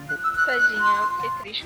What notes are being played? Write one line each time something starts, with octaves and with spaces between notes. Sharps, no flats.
F#6
E6
F#6
F#6
C6